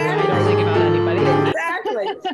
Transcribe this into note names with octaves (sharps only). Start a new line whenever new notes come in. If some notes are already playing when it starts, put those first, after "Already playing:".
Already playing: D#3 A4
G#4
G4
G#2
G#4
F3 A4
D3 G#4
G4
G#4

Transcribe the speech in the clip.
I don't think about anybody. exactly.